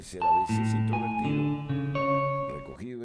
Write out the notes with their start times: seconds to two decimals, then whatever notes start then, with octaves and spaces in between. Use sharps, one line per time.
0.22 A5
0.49 A2
0.93 G#5
1.25 D3
1.69 C#3
1.95 C#5